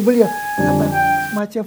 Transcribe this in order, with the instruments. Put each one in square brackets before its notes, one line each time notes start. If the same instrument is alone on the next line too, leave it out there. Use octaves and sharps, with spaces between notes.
[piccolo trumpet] G#5
[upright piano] F2 D3 G3 D4
[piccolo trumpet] G5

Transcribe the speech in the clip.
beliau apa semacam